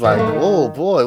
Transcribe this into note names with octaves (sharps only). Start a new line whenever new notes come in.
E3
A#3
A3
D#3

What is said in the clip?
like, whoa, boy,